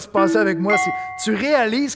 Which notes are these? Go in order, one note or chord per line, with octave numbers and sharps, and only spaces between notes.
E4
F#5 C#6 C7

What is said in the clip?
se passer avec moi. Tu réalises